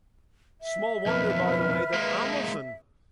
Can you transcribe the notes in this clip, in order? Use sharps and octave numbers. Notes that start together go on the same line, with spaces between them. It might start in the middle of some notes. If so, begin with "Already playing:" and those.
E5
B1 F2 A#4 B4 F6
G#3 A#3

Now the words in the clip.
Small wonder, by the way, that Amazon